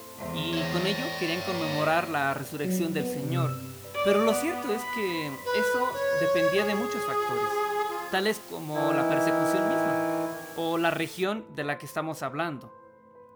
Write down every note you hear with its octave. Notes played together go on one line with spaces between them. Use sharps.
E2
C#5 E5
A#3
F#3
B3
C3
E6
D5
B3
B5
B4
C#5
G#4
F4
D#3 E3 E4